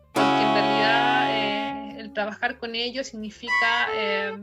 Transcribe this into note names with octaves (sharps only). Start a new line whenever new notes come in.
C#3 C#4 E4 F#4
B5 C#6
A4